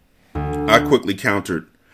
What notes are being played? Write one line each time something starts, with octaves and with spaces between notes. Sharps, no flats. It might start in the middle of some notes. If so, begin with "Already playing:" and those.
D2